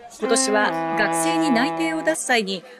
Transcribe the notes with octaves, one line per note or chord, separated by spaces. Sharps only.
C4
E3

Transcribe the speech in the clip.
今年は学生に内定を出す際に